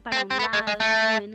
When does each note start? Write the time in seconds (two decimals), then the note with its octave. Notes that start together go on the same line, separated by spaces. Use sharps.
0.12 C4
0.31 C4
0.39 B3
0.53 G#3
0.67 G#3
0.80 A3